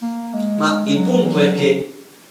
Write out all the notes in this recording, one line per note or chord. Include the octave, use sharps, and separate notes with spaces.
A#3
G#3
G#3
F#3
F#3
E3
F#3
C#3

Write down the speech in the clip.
Ma il punto è che